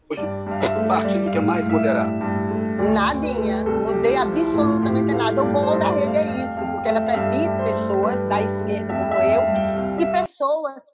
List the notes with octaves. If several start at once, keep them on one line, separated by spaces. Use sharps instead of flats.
G2 D5
G2 F5
E5
A3
G3 D5
F5
A2
F5
A2
E5
G2
G2
A3
D2 D5
D2
B4
A3
C2 A4
G4
C2
F4
F3
E4
A2 F4
A2 G4
A3 F5
G2 D5
C5
G2
D5
A3
F5
F2 F5
F2 F5
A3 E5
F5
G2 E5
G2
C5
A3
G2 B4
G2
A3
F2 E5
E5
F2
F5
G3
G5
C2 F5
E5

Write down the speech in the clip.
hoje, partido que é mais moderado? Nadinha, mudei absolutamente nada. O bom da rede é isso, porque ela permite pessoas da esquerda como eu e pessoas